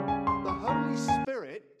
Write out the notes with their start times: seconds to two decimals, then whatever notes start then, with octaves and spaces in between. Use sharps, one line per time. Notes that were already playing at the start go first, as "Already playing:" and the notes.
Already playing: C#3 G3 C#4
0.08 G#5
0.27 C6
0.48 C#6
0.67 D#3 A#3 C#4 A#5
1.08 G#5